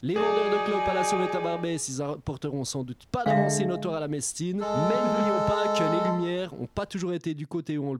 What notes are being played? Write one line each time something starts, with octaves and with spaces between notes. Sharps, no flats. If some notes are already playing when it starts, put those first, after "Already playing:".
F#3 D#4 G#4 D5 G#5
D3 G#3 A4 E5 F5
G#3 A4